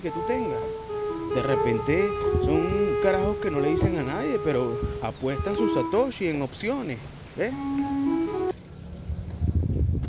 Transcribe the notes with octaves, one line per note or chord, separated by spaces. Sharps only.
A4
G#4
E4
G#4
A4
G#4
G#4
F#4
G#4
G#4
F#4
E4
G#4
G#4
E4
C#4
C#4
E4
G#4
F#4